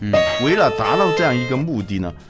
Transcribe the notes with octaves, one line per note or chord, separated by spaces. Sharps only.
C#5 D#5
A4
A4
C5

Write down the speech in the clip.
嗯，为了达到这样一个目的呢，